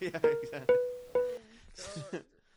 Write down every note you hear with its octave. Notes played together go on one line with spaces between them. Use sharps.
A#4
B4
B4